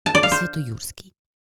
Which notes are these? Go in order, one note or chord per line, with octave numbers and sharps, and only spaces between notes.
A5
D5
F5
C5